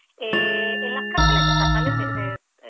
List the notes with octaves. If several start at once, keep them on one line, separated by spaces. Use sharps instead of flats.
G#3 F4 C#5 A6 F7
A1 D#3 F5 A#5 E6 F6 A6
A#2 C#4